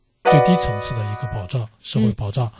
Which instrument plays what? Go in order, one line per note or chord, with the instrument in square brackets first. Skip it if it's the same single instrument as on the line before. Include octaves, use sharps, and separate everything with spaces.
[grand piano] F#4 B4 D5 D#5 F#5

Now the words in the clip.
最低层次的一个保障，社会保障。